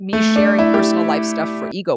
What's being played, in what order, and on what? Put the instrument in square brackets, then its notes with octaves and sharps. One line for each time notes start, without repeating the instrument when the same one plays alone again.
[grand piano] A3
D4
E4
G4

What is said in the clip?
me sharing personal life stuff for ego